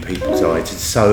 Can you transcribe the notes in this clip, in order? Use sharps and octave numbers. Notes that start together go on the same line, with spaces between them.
D4 D#4 F#4 C5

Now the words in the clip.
people's eyes. And so